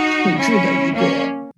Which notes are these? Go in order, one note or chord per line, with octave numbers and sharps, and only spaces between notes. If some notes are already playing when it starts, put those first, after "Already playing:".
Already playing: D#4 F#4
C#4 E4
A#3 C#4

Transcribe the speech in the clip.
处置的一个